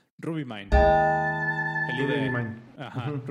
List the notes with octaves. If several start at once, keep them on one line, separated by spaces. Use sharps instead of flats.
D#2 G#3 E4 G5 A5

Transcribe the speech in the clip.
RubyMine. El IDE. Ajá,